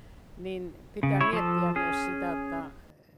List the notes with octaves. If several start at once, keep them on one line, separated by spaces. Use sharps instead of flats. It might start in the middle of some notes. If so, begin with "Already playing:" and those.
C#3
E4 C#5
F3 A4
C#4 G#4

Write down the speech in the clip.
niin pitää miettiä myös sitä, että